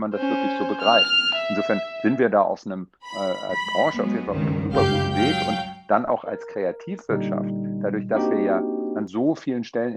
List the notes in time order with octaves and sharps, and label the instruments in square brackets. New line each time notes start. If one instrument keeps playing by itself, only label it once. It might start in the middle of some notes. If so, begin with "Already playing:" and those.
[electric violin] C#4 C5
F6
E5
[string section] B5
B5
F#3 G#3 B3
C#2 G2 D#3
G1 C#2 F#2 G4 F5 G6
F#3 F5 G5 G6
[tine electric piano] A#4
A#2 D3 G3 D#4
A#3 C4 D4 D#4 F#4 G4